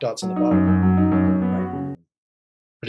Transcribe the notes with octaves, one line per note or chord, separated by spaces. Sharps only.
F#3
D#4
F#2
F#2
F#3
D#4
F#2
F#2
B3
F#4
C#3